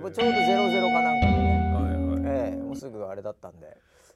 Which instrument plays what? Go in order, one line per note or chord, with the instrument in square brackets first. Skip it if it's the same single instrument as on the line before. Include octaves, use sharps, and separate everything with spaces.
[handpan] A#3 [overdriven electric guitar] F#5
[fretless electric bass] E2 G3
[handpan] C#4